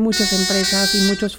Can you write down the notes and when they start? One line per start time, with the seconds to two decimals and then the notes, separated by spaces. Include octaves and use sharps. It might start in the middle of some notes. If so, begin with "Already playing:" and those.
0.13 F#4
0.63 G4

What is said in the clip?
muchas empresas y muchos